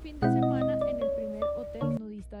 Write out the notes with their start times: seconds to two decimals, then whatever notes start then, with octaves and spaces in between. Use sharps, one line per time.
0.22 B2 G#3 C4 E4 F#5
0.43 D#5
0.62 D#5
0.81 D5
1.02 C#5
1.42 D5
1.81 D3 A#3 C#5